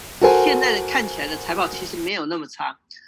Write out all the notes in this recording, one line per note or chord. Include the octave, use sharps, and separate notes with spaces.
F#4 A4 A#4 C5 G#5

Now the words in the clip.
以现在的看起来的财报，其实没有那么差，